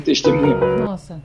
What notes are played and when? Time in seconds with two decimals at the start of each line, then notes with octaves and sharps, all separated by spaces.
0.24 C#2 B4
0.43 F#3 A#4
0.61 F#3 B4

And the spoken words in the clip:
testemunha. Nossa.